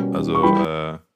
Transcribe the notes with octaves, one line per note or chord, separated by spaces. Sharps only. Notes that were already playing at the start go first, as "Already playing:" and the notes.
Already playing: B2 G3 A#3 C#4
C#6
E3 G3 G5 B5